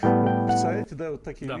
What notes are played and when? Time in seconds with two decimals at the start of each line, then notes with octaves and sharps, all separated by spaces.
0.03 A2 G3 B3 G5
0.26 G5
0.49 F#5